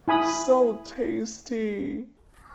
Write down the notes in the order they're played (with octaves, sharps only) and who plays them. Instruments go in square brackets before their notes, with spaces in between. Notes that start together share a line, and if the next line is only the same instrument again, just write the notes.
[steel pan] E4 G#5 B5 D#6